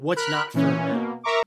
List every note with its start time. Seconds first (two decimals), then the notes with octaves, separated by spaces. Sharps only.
0.16 A#4 B5 F6 F#6
0.54 A#2 E3 C#4
0.91 B2 A#3
1.23 A#4 E5 A#5 C#6 D6